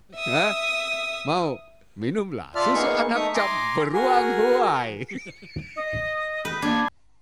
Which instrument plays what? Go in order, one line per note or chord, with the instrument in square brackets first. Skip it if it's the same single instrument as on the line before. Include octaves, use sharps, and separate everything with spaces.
[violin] E5 D#6
[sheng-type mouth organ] F4 D5 E5 A5 F6
A#3 B3 D#4 G#4 F5 C#6
A3 D#4 E5 C#6 D#6
G#5 A#5 C6 D6
F#4 G#4 A#4 G#5
[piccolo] D#5
[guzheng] B4 [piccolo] G6
[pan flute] A#3 [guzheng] D4 [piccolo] G#6